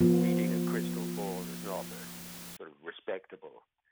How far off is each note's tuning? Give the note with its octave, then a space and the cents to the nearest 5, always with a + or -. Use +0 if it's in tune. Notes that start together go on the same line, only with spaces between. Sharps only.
F3 +0 B3 -35 F4 +10